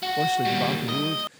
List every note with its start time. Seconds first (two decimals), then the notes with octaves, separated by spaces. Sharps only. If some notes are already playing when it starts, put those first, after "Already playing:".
0.03 F#4
0.45 D#2 G3
0.89 D#5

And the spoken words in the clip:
ryster de bare på hovedet,